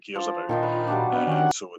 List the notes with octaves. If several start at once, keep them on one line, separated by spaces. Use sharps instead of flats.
F3
A#2 D#3 F3 D#4
B4
F#3 G3 D4
B3
D#3 C#4 F#5